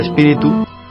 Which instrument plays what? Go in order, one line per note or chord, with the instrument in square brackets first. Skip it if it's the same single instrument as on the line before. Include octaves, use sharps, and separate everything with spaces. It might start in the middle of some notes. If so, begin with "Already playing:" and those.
Already playing: [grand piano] F3 A#3
D3
A3